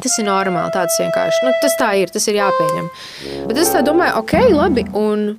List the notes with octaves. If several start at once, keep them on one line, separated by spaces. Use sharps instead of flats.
F5
E5
C5
C#2
A4 G5
B1 E2 G3 A3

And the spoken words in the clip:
Tas ir normāli, tāds vienkārši, nu, tas tā ir, tas ir jāpieņem. Bet es domāju, ok, labi. Un